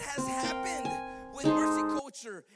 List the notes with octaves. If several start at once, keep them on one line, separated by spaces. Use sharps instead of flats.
C4
A#4 F5 G5
G#5
G#3 D#4 A4 C5